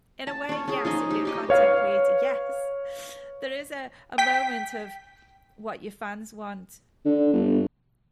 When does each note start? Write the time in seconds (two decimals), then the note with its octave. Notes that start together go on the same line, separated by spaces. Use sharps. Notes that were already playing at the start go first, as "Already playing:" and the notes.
0.27 A5
0.49 C#4 C#5
0.68 C#4 G#4
0.85 F3 C#4 D#4 D#5
1.10 G4
1.25 D#4 G4 D#5
1.49 B4 C#5 F5
4.18 G5 B6
7.05 D3
7.34 G1